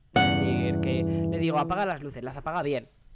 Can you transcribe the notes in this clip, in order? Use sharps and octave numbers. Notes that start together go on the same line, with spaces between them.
E2 G2 C#3 E3 F#5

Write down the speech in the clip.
Es decir, que le digo, apaga las luces, las apaga bien.